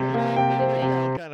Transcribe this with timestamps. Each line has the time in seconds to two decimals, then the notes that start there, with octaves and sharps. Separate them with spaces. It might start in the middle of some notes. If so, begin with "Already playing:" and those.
Already playing: C3
0.14 A#3
0.36 C3 G5
0.59 C4
0.82 C3